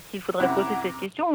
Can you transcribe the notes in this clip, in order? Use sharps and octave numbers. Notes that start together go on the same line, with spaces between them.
F#2 C3 E4 F#5 A#5 D6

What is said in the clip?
qui il faudrait poser cette question.